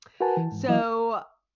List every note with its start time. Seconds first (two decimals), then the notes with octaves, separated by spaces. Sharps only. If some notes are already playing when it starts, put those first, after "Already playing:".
0.21 F#4 A#4 B4 F#5 G#5 A5
0.37 E3
0.52 G#2
0.68 E3 F#3 A#3 E4 D#5